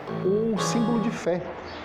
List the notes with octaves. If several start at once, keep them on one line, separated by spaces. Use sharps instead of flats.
A1
C#3 E3 F3 C#4 D4 G#4